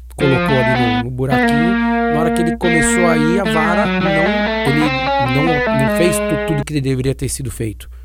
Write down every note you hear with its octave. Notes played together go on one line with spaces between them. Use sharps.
F3
A3
B3
B3
A#3
A#3
A3
G#3
F#3
F#3
G3
G#3
A3
A#3
B3
C4
C#4
C4
B3
A3
G#3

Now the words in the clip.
colocou ali no, no buraquinho. Na hora que ele começou a ir, a vara não. Ele não, não fez tu, tudo que deveria ter sido feito.